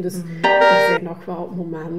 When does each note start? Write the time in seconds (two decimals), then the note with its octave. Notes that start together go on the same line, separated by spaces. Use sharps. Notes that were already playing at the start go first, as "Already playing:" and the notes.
0.44 G4 D5 A#5
0.61 A#4